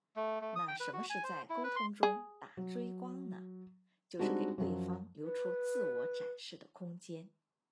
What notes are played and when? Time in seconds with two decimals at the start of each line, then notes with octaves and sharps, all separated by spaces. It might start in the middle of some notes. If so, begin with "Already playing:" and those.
0.16 A3
0.41 A3
0.56 D#6
0.68 G5
0.80 B4
0.93 F#4
1.10 G#5
1.24 C5
1.50 E4
1.64 B4
1.76 C6
2.03 G#4
2.57 F#3
4.19 G3 G#3 C4 D4 D#4 F#4
4.58 F#2 F3 F#3
5.23 B4